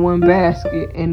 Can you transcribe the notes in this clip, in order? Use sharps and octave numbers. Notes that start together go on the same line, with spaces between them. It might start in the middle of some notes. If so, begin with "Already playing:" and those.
F4
D5